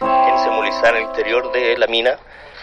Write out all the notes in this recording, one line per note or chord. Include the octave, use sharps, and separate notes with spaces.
C4 E4 C#5 E5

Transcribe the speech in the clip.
quienes se movilizaron el interior de la mina